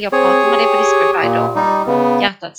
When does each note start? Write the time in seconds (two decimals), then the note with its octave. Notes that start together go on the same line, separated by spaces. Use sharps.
0.13 C4 G#4 C#5
0.44 G4
1.23 A#2
1.56 G3 D#4
1.87 C#3 B3